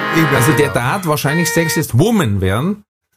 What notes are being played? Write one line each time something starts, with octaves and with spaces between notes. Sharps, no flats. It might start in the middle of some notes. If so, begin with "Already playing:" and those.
Already playing: C3 D#3 G#3
A#4
A#4